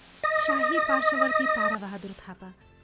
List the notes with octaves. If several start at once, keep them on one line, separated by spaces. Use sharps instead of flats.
D#5 D#6 A#6